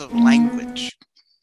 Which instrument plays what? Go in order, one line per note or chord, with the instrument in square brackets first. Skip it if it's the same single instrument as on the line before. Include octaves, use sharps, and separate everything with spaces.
[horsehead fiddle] A#3
B3